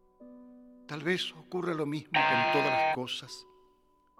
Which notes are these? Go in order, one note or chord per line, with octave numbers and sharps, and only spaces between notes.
G5 A#5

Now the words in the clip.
Tal vez ocurra lo mismo con todas las cosas